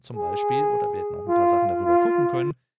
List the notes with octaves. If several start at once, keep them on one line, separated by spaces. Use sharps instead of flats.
G#4
F4
F4